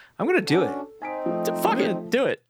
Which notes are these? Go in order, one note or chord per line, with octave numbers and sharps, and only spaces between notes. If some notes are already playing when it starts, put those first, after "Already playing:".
A4
C#4 D4 F#4
C4 D#4 G#5 B6 D7
F3 A3